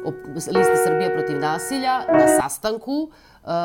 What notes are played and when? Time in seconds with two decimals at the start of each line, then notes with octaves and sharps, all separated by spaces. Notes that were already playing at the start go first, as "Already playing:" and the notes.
Already playing: F#4
0.55 F#4 A#4
2.08 E4
2.14 D#4 F#4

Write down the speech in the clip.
liste Srbija protiv nasilja, na sastanku e,